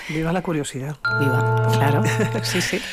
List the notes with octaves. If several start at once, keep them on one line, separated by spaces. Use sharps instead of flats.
A#2 A3 F6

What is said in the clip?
Viva la curiosidad. Viva, claro. Sí, sí.